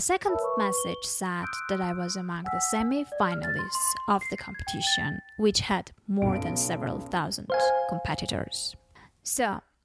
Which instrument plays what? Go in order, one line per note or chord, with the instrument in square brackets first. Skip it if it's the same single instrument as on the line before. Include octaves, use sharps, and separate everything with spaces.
[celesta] A#4 C#5 E5 A5 B5 E6
B4 C#6
G7
C6 D#6 E6 F#6 G6 D7
F#5 G#5 E6 F6 B6
D5
F6
A6
C6
C6
C7
G#6
G5
A6
[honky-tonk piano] B1 C#3 D7
[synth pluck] C5 F5 G#5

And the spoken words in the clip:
second message said that I was among the semi finalists of the competition, which had more than several thousand competitors. So,